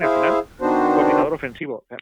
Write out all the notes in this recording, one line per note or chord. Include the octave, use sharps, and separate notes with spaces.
E4 G#4 C5 E5 F5
D#3 B3 D4 F#4 C5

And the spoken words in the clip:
y al final coordinador ofensivo.